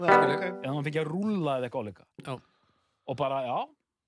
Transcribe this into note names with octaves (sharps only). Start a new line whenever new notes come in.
G3 B3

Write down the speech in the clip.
Já, Skil ég. ok. Eða maður fengi að rúlla eða eitthvað álíka Já. og bara, já,